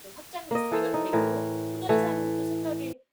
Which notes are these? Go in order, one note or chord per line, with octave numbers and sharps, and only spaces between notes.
A#3 D#5
E3 A4 C5
D#4
A2 E3 A#4
E3 A3